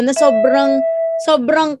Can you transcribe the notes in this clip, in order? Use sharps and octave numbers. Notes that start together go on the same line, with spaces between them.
E5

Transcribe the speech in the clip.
na sobrang sobrang